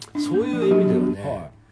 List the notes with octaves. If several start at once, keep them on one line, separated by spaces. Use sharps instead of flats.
D4
A#3
F3
G4
F#3 D4 F#4
B3